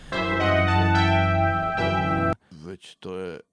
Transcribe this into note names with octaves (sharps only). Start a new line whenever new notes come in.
F#2 E3 C5 E5
D#5 F#5
F#5 A5
E5 G5
F#2 E3 E5 G5